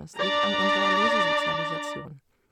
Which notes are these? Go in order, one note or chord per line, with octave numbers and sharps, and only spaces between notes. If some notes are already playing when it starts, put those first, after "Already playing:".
D4 D5 A#5